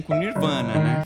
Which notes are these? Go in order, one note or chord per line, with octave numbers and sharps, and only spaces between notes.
E5
F#1
D#3